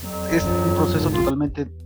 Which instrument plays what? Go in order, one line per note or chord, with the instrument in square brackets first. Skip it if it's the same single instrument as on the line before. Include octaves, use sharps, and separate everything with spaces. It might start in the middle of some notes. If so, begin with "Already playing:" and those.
[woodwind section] F2 F#3
[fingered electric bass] F#2 F3
G#2 D3 D#3
[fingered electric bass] B1 [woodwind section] F4